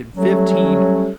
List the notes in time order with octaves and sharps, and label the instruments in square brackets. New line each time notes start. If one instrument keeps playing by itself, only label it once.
[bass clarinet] F#3 [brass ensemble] G3 A3 C#4